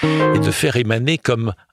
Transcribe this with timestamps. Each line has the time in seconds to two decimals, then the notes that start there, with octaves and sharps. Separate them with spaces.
0.03 D#3 C#4
0.19 F#4 A4 C5
0.35 C#4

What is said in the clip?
et de faire émaner comme